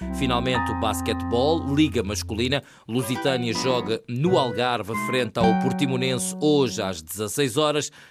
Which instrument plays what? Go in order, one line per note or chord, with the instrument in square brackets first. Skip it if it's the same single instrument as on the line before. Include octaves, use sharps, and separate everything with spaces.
[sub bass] C2 [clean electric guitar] F#3 E4 [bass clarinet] C4
[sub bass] F2 [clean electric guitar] G#5 [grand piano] A#5 D#6 A6
[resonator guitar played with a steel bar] G3 F4 [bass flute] C#5
[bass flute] E4 [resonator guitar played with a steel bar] G4 B4 G5
[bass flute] F3 [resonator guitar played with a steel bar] F#5
[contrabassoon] G1 [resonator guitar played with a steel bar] F#3 B3
[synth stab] A2 C3 [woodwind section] B4
[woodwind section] B2 A3 D#4 [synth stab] G#3 [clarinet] C6
[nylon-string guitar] F#3 G5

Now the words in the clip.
Finalmente o basquetebol, Liga Masculina. Lusitânia joga no Algarve frente ao Portimonense hoje às 16 horas.